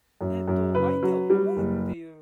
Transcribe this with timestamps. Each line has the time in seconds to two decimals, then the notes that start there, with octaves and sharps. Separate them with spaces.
0.21 F#2
0.48 F#2
0.75 C#3 B4
1.02 F#3
1.30 G3
1.57 F#1